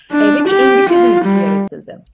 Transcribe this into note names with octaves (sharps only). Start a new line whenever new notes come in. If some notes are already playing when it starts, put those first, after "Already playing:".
D4
G4
F4
G3